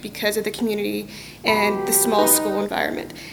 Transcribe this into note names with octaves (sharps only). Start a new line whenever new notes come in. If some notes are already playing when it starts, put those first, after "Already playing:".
F#3 B3 G4 B5
D#4 B4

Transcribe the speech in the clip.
because of the community and the small school environment.